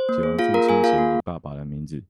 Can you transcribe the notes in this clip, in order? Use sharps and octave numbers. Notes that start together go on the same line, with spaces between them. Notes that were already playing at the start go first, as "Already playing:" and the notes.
Already playing: C5
A#3
G#4
F4 G#4 F5
A#3 A#4 A#5
A#3 G#4 G#5
F4 G#4 F5
A#3